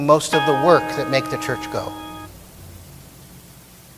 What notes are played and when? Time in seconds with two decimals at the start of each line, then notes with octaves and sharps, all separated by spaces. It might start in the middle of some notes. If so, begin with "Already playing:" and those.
0.33 D#4 G#5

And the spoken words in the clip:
most of the work that make the church go.